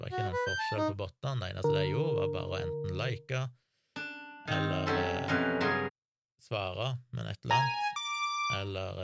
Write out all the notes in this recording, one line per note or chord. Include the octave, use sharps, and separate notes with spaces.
F#4
B4
G6
A5
D#4
D3 A#4
D4
D#3 C4
F#3 C#4 G4 A4 C6
F2 B2 E3 C#4 A#4 C6
G2 C#3 F#3 G#4 A#4 C6
G#5 A#5
D6